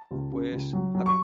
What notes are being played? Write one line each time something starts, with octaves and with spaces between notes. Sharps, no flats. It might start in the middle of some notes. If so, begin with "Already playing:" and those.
Already playing: A5
C#2
C#3
C#2
F#3
F#3
C#6